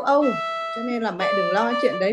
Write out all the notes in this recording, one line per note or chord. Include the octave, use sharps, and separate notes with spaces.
E5
D5
D5